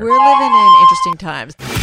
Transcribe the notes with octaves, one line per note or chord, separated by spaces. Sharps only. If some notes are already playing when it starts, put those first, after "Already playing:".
C6
G#5
C#6
A5
C6